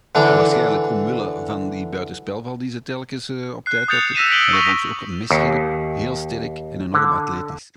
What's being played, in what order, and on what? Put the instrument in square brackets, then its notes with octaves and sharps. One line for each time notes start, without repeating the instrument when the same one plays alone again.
[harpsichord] D3 E3 D4
[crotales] F#6 C7
D#6 F#6 G6 A6 C#7 F7
E6 A#6 B6 D#7 E7
B6 D7 F#7 G7
C#6 D#6 A#6
[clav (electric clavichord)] D#2
D3